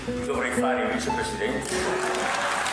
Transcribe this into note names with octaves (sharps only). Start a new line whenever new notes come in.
B3
B3
A5
F#4